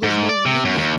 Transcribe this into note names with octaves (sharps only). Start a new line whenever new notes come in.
G#2
D5
C3
F#2
D#2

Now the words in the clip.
There's no limit.